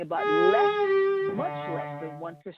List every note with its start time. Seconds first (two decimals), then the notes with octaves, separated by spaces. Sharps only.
0.19 G#4
0.88 G4
1.33 D3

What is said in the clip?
about less, much less than 1%